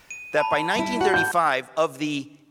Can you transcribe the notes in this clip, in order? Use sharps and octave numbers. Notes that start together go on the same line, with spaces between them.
D#7
A5 B5
G3 E4
F#4 F#5
G6